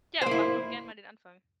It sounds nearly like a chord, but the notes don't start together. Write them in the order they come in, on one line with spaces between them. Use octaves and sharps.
C5 A#3 E4